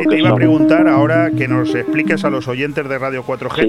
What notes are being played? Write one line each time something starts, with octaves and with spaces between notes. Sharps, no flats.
D#4
B2
D#4
D#4
D#4
B2
D#4
B2
D#4
G4
D#4
G3
D#4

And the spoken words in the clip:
Sí, te iba a preguntar ahora que nos expliques a los oyentes de Radio 4G